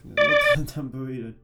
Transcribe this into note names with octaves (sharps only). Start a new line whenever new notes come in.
D5